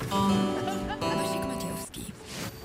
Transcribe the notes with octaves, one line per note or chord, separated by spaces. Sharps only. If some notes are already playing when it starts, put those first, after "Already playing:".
Already playing: D3 A3 C4 F#4
G3
A2 F#3 G3 B3 D4
A2 E3 G3 C4 F#4